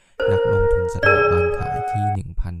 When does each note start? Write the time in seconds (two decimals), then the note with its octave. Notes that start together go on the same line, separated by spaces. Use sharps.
0.20 A#4 C5
1.03 G#4 A#4 D5
1.59 F#5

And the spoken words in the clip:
นักลงทุนสถาบันขายที่